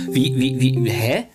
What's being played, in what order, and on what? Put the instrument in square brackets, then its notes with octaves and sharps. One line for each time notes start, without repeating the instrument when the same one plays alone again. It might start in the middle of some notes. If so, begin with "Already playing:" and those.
Already playing: [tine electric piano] F3 C4
G4
C3
C4
C3
F4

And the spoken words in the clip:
Wie, wie, wie, hä?